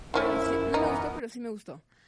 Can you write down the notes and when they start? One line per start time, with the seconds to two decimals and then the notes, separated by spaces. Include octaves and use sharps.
0.14 F#2 D#3 F3 C#4 E4
0.74 E3 B3 D#4 A#4